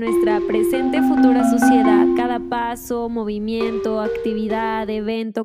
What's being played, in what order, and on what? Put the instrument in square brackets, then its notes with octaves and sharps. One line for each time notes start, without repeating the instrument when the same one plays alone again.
[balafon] F4
G4
F4
C4
C4
C4
A#3
C4
F4
G4
A#4
G4